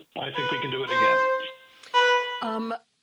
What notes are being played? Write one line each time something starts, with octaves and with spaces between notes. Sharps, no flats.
B4
C5
B4